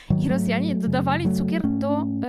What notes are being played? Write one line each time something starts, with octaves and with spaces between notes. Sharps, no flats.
G#2 D#3 F#3
F#3 A3
F#2 C#3
F#3 A3
G#2 A3 C#4